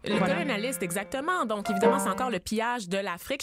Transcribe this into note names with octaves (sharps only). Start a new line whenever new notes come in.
F3 G#3
F5
G3 A#4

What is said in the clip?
Le Voilà. colonialiste, exactement. Donc, évidemment, c'est encore le pillage de l'Afrique.